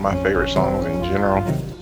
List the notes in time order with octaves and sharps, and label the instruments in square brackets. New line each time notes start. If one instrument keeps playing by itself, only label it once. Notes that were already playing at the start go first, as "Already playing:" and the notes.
[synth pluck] F2 [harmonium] C#4
[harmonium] C#4
[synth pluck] C3 D#3 F#3 [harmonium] C4
[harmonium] C#4
[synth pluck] F2 [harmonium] F4
[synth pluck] C3 D#3 F#3